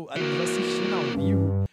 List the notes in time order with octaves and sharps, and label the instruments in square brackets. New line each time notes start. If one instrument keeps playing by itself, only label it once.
[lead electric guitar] E3 A#3 [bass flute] F#4
[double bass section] G2 [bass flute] C#4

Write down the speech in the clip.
nos assistindo ao vivo